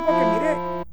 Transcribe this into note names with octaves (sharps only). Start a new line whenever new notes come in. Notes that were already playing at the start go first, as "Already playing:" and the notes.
Already playing: E4
F3
F3